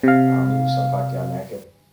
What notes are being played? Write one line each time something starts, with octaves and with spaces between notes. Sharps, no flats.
C3 F5